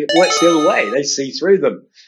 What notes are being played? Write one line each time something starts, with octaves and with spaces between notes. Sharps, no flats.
D5
F#5
G#5
A4
D#6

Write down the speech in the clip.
It works the other way. They see through them.